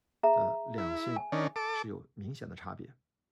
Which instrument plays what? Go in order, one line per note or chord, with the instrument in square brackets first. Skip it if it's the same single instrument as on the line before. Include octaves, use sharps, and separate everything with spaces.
[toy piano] G#4 E5 A#5
[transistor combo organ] E4
[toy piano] G#5
[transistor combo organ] D#3 C#4 D4
A4 D6